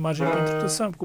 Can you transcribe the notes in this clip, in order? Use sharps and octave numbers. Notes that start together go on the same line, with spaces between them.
C#3
E3
D#3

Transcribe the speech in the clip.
margem para interpretação, porque